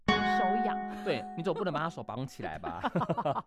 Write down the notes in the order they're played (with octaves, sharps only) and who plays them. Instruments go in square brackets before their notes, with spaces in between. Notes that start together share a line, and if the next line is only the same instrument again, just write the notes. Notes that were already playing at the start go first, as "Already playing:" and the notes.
[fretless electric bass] G#3 [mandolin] F#4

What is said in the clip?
手痒。对你总不能把他手绑起来吧？